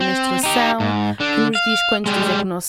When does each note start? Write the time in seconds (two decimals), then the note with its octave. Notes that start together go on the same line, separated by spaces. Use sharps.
0.01 C4
0.43 D#4 G4
0.80 G#2
1.20 D3 D4
1.55 F5
2.06 G3 G#3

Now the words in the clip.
da menstruação, que nos diz quantos dias é que o nosso